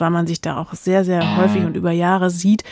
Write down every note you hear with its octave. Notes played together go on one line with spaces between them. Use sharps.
G#2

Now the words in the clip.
weil man sich da auch sehr, sehr häufig und über Jahre sieht.